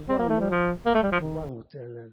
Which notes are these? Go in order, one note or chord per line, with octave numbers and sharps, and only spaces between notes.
C4
A#3
A3
G3
F3
A#3
A3
G3
F3
D#3